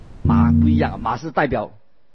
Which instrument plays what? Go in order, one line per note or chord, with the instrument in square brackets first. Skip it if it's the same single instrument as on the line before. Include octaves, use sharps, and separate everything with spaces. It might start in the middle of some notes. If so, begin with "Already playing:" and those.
[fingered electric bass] F2 D3 A#3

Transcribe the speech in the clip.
马不一样，马是代表